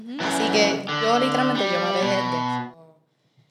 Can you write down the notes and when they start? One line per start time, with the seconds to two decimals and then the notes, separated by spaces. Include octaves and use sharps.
0.20 F#2 E3
0.89 D3
1.55 G3
2.01 B2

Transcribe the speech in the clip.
Así que yo literalmente yo me alejé de, eso,